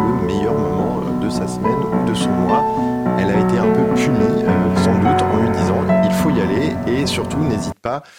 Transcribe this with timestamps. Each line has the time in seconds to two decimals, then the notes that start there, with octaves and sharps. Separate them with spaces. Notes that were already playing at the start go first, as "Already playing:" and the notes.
Already playing: D2 D3 F#3 A5 B5
0.22 A3
0.50 D3
0.79 B1
1.07 B2
1.35 B1
1.64 A3 B5
1.92 B1
2.21 B2
2.49 A3 A5
2.77 B2
3.06 B1
3.34 F#3
3.63 A3
3.91 B2
4.20 A3
4.47 F#2
4.76 F#1
5.05 F#3 F#5
5.33 A3
5.61 F#2
5.89 F#1 E5
6.19 E2
6.46 F#1
6.75 B2
7.03 F#1
7.31 E2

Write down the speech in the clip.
le meilleur moment de sa semaine ou de son mois elle a été un peu punie, euh, sans doute, en lui disant il faut y aller et surtout n'hésite pas